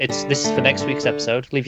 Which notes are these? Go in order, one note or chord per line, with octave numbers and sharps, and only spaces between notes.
D3 G3
D3
A3
G2
D3
D3